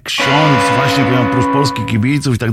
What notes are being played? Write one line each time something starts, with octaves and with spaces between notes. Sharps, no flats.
C#4 B4 F5